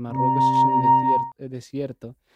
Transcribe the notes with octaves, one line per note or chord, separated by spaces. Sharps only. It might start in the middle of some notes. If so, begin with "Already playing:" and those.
C3 D5 A#5